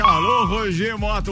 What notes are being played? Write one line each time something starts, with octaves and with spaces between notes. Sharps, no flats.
B5 C#6 D6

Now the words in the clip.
Alô, Roger Moto.